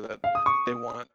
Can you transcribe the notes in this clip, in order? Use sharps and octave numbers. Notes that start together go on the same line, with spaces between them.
F5
D#6
C#6